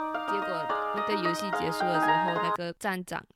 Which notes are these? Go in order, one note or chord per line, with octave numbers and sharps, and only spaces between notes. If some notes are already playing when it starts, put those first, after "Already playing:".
Already playing: D#4 D5
F5
D#4
D#5
G#3 D5
D#5
D#4
D#5
G#3 F5
G5
D#4
G#5
A#5
A#5
G#3 C6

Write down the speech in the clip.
结果那个游戏结束了之后，那个站长